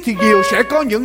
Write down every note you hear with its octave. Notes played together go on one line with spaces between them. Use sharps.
C#5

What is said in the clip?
thì nhiều sẽ có những